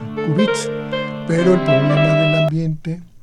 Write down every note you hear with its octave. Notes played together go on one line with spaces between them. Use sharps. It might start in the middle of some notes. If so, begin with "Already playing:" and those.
Already playing: D3 A3 D4
A4
C5
D3 A3 D4 A#4
C5
D3 G3 C4 E4 C5
E5
D5
E5